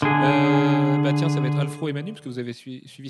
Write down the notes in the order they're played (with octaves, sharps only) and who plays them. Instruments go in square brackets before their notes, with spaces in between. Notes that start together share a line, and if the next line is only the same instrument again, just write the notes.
[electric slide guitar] D3 G#4